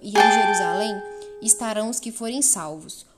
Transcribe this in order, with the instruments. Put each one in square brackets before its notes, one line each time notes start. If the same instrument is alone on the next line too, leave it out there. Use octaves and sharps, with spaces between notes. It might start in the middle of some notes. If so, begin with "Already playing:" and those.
[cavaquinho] G#4 G5 A5